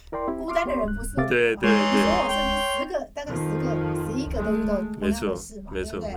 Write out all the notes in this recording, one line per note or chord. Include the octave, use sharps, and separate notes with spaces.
E4 A#4 D5 G5 C6
C4 E4 G4
E5 C6 D6 F6
B3 G4 C#5 D5 C6
G2 F#6
C3 G4 E5 F5 D6 A6
E3 G#3 D#4 C#5 C6 F6
G5
F2 D#3 F3
G#3 A3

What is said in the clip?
孤单的人不是我嘛，对对我们所有设计十个大概十个十一个都遇到同没错样的事嘛，没错对不对？